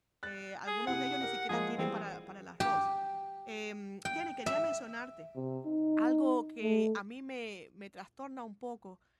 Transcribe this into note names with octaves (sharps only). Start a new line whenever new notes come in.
F#6 A6
G#4
C3 E4 G4 F#5
G4 A#4
F3 G#3 A#3 G#4
E3 G3 C4 G#4
G4
G5
E5
C3
D#4
A3